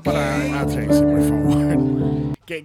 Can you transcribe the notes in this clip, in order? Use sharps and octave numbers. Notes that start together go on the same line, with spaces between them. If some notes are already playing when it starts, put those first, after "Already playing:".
D2 D4
D3
D2
D3 D4
D2
D3
C3
D2